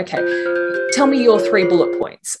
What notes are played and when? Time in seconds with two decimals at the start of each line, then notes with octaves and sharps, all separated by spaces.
0.17 F4 C5 G6
0.27 G6
0.31 G#6
0.45 F4 C5 F6
0.56 G6
0.74 G4 C5 G6
0.89 C#7
1.03 D#4 A#4 C#5
1.33 F4 A#4 C#5
1.62 F4 G#4 C5 C7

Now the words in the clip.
okay, tell me your three bullet points.